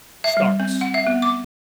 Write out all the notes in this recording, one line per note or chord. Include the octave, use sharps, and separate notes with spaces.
E5
G3
C4
F#5
E5
B3
D6